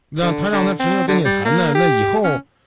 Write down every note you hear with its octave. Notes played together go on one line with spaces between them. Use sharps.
D3
D3
C4
D3
G3
A#3
G4
C#4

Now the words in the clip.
让他让他侄女跟你谈呢，那以后